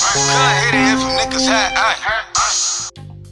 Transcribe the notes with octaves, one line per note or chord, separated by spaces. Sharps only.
C#3 G#5 B5
C4
G5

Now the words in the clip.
Hit it if niggas had iron.